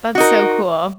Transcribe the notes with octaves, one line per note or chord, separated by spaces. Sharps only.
D#4 F#4 A#4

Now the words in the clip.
That's so cool.